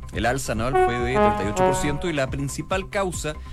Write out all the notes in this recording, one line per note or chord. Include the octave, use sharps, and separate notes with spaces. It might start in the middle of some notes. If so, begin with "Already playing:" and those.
F#4
G#3
F#3